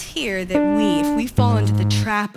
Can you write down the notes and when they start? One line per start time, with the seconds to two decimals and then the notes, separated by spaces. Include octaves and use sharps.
0.55 D4
1.38 G#2